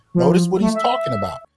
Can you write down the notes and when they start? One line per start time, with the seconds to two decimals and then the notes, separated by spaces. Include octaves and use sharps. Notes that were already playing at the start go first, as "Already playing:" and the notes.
0.15 F3
0.60 A3
0.75 E5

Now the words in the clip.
Notice what he's talking about.